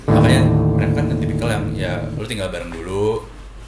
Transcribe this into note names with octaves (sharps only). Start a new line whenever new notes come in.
D#2 A2 D3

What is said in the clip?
Ya. makanya mereka kan tipikal yang ya lu tinggal bareng dulu